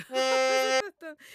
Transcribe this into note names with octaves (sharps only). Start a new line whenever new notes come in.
C4